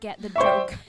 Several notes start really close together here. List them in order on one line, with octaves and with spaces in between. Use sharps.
E5 C#6 C5 D5 G5